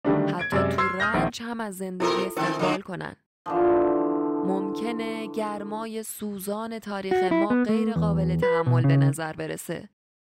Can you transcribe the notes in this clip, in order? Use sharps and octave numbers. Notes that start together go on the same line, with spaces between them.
D3 D#3 F#3 G3 A3 D4
G#6 D7
F#2 C3 G#3 D5 E6
C6 E6 F6 G#6 C7
D#6 F6 G6 A#6
A#1 D#3 E4 F#5
B2 C4 E4 F4 A4 A#4
D#3 C4 C#4 E4 A#4
D3 G#3 A#3
D3 E3 F3
F#4
E4
B3
A3
E2
B4
B2
C#3